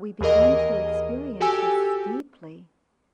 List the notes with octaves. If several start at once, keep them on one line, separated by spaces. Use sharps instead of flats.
D#2 E3 G#4 A#4 D#5
F#4 G4 A4 G#5 E6